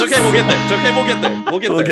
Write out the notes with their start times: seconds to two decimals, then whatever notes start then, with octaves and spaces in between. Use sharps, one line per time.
0.16 C2 C3 G#3 D#4 A4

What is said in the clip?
It's okay. We'll get there. It's okay. We'll get there. We'll get we'll there.